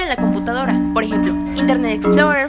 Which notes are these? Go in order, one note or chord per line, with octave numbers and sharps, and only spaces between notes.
F#3 B3 D4
F#3 B3 D4
F#3 B3 D4
F#3 B3 D4
F#3 C#4 E4 G#4